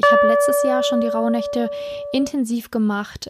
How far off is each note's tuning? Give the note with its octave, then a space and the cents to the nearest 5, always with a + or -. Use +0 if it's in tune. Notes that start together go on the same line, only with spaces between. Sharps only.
D5 -30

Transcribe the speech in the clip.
Ich habe letztes Jahr schon die Rauhnächte intensiv gemacht.